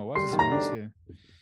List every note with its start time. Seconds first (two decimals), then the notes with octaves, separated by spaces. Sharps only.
0.15 G3 C6 C7
0.33 D#3
0.39 A#5 A#6
0.52 D4